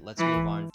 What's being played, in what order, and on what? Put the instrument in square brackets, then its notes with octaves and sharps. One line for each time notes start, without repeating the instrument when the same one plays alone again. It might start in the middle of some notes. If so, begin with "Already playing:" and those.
[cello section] E3